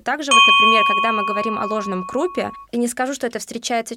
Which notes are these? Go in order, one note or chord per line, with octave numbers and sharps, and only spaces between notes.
C#6 D#7 G7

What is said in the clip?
Также вот, например, когда мы говорим о ложном крупе, я не скажу, что это встречается